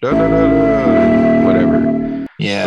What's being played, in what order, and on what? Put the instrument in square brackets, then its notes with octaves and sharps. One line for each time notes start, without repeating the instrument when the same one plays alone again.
[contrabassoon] A1 [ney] E5
[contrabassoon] D#1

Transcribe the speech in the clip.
Da, da, da, da, whatever. Yeah.